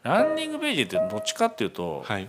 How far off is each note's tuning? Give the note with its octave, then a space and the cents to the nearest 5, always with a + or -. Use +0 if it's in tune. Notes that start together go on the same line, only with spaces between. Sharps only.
D#5 -15
D#5 +35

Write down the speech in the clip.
ランディングページってどっちかっていうと、はい。